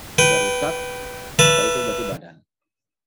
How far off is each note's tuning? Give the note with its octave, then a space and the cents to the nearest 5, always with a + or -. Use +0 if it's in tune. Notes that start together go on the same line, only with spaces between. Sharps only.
B4 +5 G5 -20
B4 -10 E5 +25 A5 +0